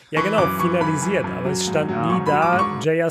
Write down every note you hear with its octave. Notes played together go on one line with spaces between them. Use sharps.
E3 C#6
F#2 D6
E3 C#6
F#2 B5
E3
F#2
F#3
G#2
F#3
G#2 C#6
B5
F#3
D6
G#2
C#6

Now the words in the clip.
Ja, genau, finalisiert. Aber es stand ja. nie da, J.R.